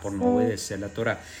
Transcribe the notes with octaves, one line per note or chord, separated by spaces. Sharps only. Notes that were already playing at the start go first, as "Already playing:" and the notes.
B3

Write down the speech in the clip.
por no obedecer la Torah.